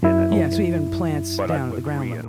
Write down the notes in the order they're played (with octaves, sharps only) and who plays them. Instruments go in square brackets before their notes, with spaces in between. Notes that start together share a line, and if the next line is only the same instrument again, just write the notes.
[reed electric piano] F#2 E4